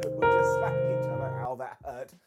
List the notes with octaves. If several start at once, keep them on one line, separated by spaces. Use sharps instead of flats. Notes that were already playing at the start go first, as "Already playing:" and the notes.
Already playing: C3 D#3 G#3
F2 A#4
C3 D#3 G#3
G#2